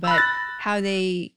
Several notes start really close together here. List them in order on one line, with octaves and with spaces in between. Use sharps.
E6 B5 F#6 A#6 A6